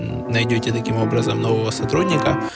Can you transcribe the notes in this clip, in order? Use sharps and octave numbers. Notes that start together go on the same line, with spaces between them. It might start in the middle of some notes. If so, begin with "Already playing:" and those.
Already playing: D4
B2
B2
B2
A3
A3
A3
E3
C3
C3
C3
C3
A2
C4
A2
A2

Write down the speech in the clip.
найдете таким образом нового сотрудника.